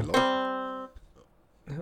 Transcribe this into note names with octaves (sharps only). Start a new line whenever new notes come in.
G3 C4